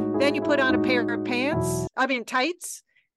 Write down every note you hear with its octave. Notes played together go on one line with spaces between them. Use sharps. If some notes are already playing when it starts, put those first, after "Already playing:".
Already playing: A2 G#3 D#4 F#4
E4 G#4
E4
A2 G#3 D#4 F#4
E2 B2 F#3 E4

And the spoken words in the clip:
Then you put on a pair of pants, I mean tights,